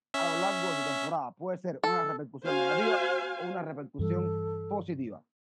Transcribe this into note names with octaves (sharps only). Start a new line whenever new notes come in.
C#4 E5
A4
F#4 C5 F5 G#5
G2 E3 G3 A4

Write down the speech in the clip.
a lo largo de su temporada. Puede ser una repercusión negativa o una repercusión positiva.